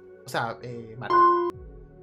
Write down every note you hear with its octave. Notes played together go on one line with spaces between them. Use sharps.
F4 B5 C6 F#6